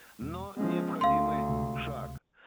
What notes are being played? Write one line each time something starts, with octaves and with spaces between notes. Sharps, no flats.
E1
F3 G#3 B3 C#4
D2 F5 C6
C#2 C3